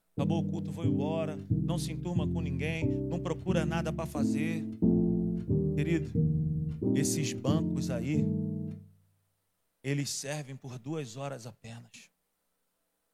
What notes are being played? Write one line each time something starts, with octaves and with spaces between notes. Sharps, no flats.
G2 D#3 A#3
G2 D3 G3 C4
C2 C3 D#3
F1 F2 C3 F3
C2 C3 G3 D4
D2 C3 F3
A2 A3 C4 D#4
A#1 A2 A3 C4 F4
D#2 D3 G3 D4
F1 D#2 D#3 A#3
A#2 G3 C4 D#4
F2 D3 A3 D#4
G2 D#3 A3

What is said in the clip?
Acabou o culto, vou embora. Não se enturma com ninguém, não procura nada para fazer. Querido, esses bancos aí, eles servem por duas horas apenas.